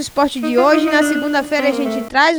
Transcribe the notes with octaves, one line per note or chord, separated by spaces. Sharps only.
D#4
F4
D#4
D#4
D4
C4
A#3
A3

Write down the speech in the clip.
esporte de hoje. Na segunda-feira a gente traz